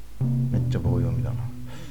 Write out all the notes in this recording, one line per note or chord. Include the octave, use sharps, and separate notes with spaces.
C3 A#3
D#1 B2 C#4 D4
G#2 B2 B3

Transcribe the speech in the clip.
めっちゃ棒読みだな。